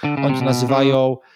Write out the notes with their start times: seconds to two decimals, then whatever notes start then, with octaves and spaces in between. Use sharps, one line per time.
0.04 D3
0.17 C#3
0.29 C3
0.41 B2
0.69 C#3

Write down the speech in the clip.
oni to nazywają